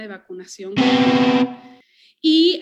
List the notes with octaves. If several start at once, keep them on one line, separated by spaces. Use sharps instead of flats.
C3 B3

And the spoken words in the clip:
de vacunación completa. Y